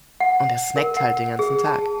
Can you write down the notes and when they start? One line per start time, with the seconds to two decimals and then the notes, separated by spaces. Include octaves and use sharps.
0.20 F#5
0.76 A#4
0.97 F#5
1.39 G#4
1.66 A5